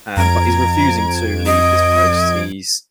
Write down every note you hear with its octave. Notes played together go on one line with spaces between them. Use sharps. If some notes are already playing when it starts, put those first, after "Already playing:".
F2 A#5 G#6 D7
D#5